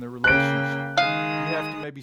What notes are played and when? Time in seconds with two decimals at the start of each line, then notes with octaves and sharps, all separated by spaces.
0.24 C#3 A#3 G5 F#6 D7
0.97 D#3 G#3 F5 D#6